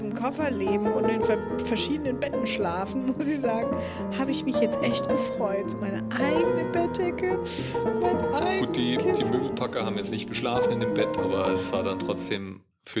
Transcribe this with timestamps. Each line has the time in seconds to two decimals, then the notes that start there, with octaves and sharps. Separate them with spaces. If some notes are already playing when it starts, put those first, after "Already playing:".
Already playing: C#3
0.11 A#3
0.39 F#2
0.67 G#3 G#4
0.85 A4
0.95 B2
1.04 A4
1.22 E2 A#4
1.50 E2
1.78 F3
2.05 C#3
2.32 A3 C5
2.60 F2
2.88 G3
3.16 D3
3.43 A#3 C5
3.62 C#5
3.71 F2
3.99 G3
4.27 D#3
4.54 A#3 D5
4.72 C#5
4.81 C3
4.91 C#5
5.09 A#3 C5
5.37 F#3
5.64 A2
5.92 A2
6.20 F#3 C5
6.28 B4
6.36 A#4
6.43 B2 B4
6.75 E2
7.03 E2
7.30 F3 A#4
7.58 C3
7.74 A#4
7.86 A#3 A4
8.04 A#4
8.13 F2
8.23 A#4
8.41 A3 G#4
8.69 E3
8.96 G2 A4
9.09 G#4
9.22 G2 G4
9.34 G#4
9.52 A#3
9.80 G3
10.07 A#2
10.35 A#2
10.55 B4
10.62 G#3 A#4
10.81 B4
10.90 D#3
10.99 C5
11.17 F#2 A#4
11.45 F#2 A#4
11.73 A#3
12.00 F3